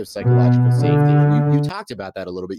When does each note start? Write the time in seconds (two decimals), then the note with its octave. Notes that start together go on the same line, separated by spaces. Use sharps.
0.21 B2
0.79 D3